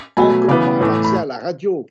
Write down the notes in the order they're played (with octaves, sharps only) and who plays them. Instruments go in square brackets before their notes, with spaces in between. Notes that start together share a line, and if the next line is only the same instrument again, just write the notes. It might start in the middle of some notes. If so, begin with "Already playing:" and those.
[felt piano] B2 F#3 A3 G#5 B5
C#3 E3 B3 B5 D6
A2 E3 A3
B5